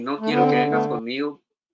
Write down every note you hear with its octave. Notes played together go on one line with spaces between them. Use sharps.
A3
D3 B3
C4
B3
A3 B3